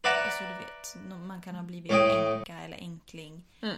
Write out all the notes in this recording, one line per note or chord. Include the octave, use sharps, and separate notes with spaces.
B4 D5 E5 F#5 A#5 B5
A2 A3 D#5 G5